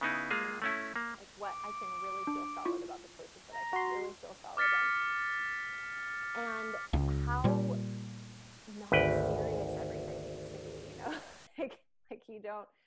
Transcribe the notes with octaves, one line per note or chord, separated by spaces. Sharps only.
C#3 B3 D#4 E4
G#3 A#3 F4 G#4
A3 C#4 E4
A#3
D6
D4
E4 F4 C#6
A#5
F#4 C6
D6 F6 A6 B6 C#7
C#2
A#2 G3
G#1 D2 B4 G5